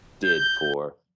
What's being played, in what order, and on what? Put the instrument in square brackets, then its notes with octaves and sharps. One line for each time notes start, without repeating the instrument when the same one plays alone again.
[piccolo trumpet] G6